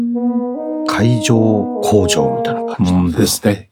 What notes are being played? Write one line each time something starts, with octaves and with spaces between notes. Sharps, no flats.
B3
D#4
B3
G#3
A#3